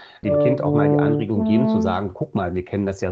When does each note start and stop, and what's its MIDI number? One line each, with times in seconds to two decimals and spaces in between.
0.26 0.52 50
0.26 0.52 74
0.60 1.18 50
1.36 1.93 57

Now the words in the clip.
dem Kind auch mal die Anregung geben zu sagen, guck mal, wir kennen das ja